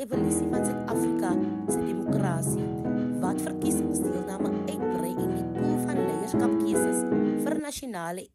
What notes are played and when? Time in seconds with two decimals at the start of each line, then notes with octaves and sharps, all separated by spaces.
0.12 E2 D#3 G#3
0.51 B2 G#3 D#4 G#4 B4
0.90 E3 B3 E4 A4
1.29 G#2 F#3 C#4 F#4
1.68 E3 B3 E4 G#4
2.06 F#2 C#3 G#3 D#4
2.46 E2 B2 G#3
2.84 B2 G#3 B3 D#4 F#4
3.23 F#2 D#3 F#3
3.62 E2 D#3 G#3 B3
4.00 F#3 C#4 G#4 B4
4.39 F#2 D#3 G#3 C#4
4.78 F#3 B3 F#4 A4
5.17 E2 B2 F#3 B3
5.55 B2 G#3 B3 F#4
5.94 F#3 C#4 F#4 A4
6.33 A2 G#3 C#4 E4
6.71 F#3 B3 E4 G#4 B4
7.11 D#3 G#3 B3